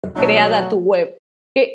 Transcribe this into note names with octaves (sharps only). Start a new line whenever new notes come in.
B2 F#3 A3 D#4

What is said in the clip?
creada tu web.